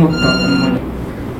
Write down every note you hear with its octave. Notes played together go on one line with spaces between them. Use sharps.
A#2 F#3 B3 F6